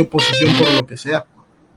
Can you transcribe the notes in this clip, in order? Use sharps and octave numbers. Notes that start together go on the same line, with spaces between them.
B4 A#5
C5
B2 C4
D#4 D5